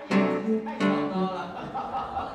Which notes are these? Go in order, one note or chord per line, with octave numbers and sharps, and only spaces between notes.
C3 F#3 G3 A3 D4
A3
D3 G3 A3 D4
F#3